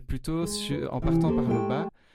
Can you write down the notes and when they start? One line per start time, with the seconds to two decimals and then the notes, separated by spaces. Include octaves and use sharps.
0.42 G#3
0.71 B4
1.02 C3 E3
1.25 A#3 G4 A4 C5
1.47 G#3 A3 G4 D5 G5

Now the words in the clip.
plutôt en partant par le bas